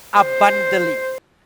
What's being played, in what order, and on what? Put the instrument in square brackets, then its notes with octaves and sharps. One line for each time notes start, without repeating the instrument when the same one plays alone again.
[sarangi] C5